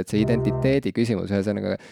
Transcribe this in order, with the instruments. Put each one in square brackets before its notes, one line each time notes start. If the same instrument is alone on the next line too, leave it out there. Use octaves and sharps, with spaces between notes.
[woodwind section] C#2 C3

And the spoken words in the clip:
et see identiteedi küsimus, ühesõnaga.